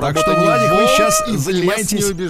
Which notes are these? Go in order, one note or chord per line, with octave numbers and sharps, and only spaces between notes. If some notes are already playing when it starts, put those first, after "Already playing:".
D#5